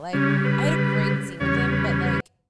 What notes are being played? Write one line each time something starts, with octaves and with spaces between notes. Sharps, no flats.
C#3 G3 C#4
B4
E2 C#3 G3 C#4 C#5
B4
B4